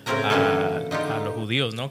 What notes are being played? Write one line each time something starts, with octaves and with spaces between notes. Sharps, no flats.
A2 C#3 C4 C#4 A#4 A#5
D3 E3 A#3 C#4 F#4 A4
D3 D#4 F4 G4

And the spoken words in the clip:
a- a- los judíos, ¿no?